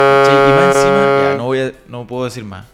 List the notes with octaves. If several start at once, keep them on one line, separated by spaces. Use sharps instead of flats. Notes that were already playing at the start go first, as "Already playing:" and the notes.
Already playing: C#3
C#3